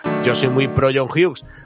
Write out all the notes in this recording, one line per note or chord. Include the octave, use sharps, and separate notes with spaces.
D#3 F#3 A3 D4